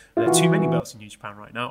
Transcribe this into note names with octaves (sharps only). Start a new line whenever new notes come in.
F4
E3 F#4
E3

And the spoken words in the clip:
there too many belts in New Japan right now?